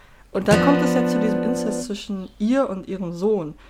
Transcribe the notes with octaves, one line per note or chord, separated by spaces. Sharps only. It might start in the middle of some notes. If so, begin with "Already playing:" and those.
F3 B3 D4